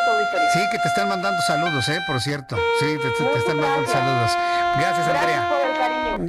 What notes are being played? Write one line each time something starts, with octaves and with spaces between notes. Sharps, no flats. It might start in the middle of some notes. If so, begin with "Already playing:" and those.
Already playing: F5
F5
F5
F5
G5
A#4
A#4
F4
F4
D#4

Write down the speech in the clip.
tu auditorio. Sí, que te están mandando saludos, ¿eh? Por cierto. Sí, te, están mandando saludos. Gracias, Andrea. Gracias por el cariño.